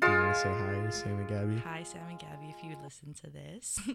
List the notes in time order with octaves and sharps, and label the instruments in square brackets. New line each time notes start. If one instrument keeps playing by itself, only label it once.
[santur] G#3 F4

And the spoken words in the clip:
Do you want to say hi to Sam and Gabby? Hi, Sam and Gabby, if you listen to this.